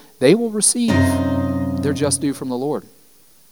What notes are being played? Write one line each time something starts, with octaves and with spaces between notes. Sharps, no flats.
F#2 C3 D#4 F5